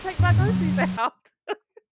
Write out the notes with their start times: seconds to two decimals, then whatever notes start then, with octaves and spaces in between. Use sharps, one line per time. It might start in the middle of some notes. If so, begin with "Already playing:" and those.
0.19 G2
0.29 G#2
0.39 C3
0.48 F#3